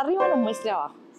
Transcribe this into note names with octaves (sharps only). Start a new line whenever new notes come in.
C5 D5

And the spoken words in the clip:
arriba, no muestre abajo